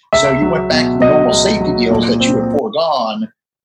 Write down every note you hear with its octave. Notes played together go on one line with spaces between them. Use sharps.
C#2 E5
F#3
B2
F#3 D#5
C#2
F#3
A#2
C4